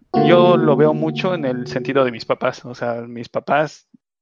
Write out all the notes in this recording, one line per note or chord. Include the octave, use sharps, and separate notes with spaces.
D3 A3 A#3 F4 F#4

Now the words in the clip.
Yo lo veo mucho en el sentido de mis papás. O sea, mis papás